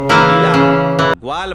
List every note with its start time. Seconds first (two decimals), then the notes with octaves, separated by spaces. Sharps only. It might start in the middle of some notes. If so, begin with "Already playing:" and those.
Already playing: C#3
0.09 E3 A#3 E4
0.54 C#3
0.99 E3